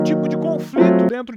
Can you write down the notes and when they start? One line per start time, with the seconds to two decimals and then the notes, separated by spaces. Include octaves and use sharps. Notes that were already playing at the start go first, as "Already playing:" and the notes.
Already playing: D#3 F#3 A#3
0.76 F#3 A3 C4 F4